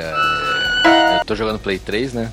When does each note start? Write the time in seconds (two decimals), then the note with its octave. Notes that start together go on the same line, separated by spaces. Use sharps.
0.13 E6 F#6
0.47 F#6
0.84 E4 D#5 F5 F#5 A#5